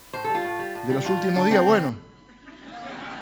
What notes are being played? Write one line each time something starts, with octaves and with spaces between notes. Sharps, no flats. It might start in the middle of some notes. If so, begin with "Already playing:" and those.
A2 C5
A4
G3
F4
A2
G3
A2
G3
A2 F4
G3
D3 D4
A3 C4
D3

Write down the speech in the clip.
De los últimos días, bueno.